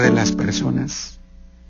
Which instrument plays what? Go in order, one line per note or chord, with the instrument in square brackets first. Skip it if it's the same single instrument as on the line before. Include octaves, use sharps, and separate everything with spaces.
[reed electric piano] F#3 A3 D4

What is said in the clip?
de las personas.